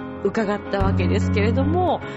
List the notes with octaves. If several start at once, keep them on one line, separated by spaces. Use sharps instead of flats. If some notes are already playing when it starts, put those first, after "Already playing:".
F#2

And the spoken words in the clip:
伺ったわけですけれども